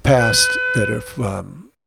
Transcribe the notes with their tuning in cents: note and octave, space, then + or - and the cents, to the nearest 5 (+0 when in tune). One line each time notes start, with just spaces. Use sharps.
B4 +30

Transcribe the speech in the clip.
past that have, um,